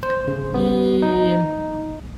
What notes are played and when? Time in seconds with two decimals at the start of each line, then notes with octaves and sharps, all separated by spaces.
0.03 C5
0.27 C#3
0.54 B3
1.02 D#4